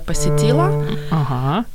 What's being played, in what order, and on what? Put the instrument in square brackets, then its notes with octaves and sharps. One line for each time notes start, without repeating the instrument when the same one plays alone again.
[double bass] D3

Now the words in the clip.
посетила, Ага.